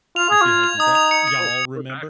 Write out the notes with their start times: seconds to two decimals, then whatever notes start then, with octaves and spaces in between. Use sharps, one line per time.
0.16 F4 F7
0.29 G#4 G#6
0.41 F4
0.48 G#6
0.64 F7
0.79 D#4 D#6
0.95 F7
1.11 C#7
1.28 C#7
1.42 G#6